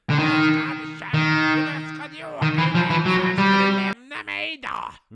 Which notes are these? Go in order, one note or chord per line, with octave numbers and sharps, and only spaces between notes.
D3
D#3
D#3
D#3
E3
F3
E3
F#3
G3